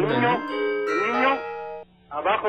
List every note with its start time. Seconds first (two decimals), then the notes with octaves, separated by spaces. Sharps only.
0.09 D4 D#4 B4 G6
0.31 C6
0.48 G#4 B4 C5 G6
0.87 E6 F6 A#6 B6 D7
1.13 A#4 D#5 G#5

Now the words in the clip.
niño, año? el niño abajo